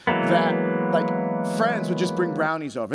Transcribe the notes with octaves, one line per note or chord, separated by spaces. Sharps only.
E3 F#3 G#3 A#3 B3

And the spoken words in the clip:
that like friends would just bring brownies over.